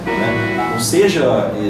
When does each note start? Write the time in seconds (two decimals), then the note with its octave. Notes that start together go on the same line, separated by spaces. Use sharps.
0.07 E4 F#4 A#4 B4 D5
0.58 E5 F#5 G#5